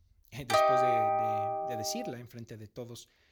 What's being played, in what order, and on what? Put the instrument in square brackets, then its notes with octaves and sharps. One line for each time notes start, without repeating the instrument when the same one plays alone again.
[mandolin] D#4 G4